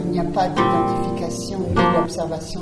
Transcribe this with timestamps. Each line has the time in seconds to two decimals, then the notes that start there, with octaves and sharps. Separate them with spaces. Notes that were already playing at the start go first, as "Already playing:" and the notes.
Already playing: D3
0.56 A#2 G3 C4
1.76 F3 A#3 D4